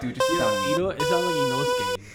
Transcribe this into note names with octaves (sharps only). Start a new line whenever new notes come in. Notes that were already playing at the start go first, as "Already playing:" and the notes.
C5
B4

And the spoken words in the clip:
dude, just sit Yo, down and eat. you know, what? it sounds like Inosuke,